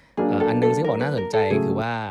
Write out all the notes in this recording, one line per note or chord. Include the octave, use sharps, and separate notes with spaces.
F#3 A#3 D4 G#4
A4
A4
A#4
B4
A#4
A4
C#3 F#3 A3 G#4